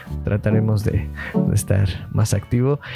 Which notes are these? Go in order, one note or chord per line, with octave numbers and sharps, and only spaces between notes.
D2
D3 F#3 A3
D2
D3 F#3 A3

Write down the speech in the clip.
trataremos de, estar más activo.